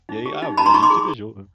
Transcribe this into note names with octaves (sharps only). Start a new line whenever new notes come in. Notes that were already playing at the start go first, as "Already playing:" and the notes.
D#4
G4
D#4
D#4 A5 B5
A#5 C6
D#4 B5 C#6
C6 D6
G#4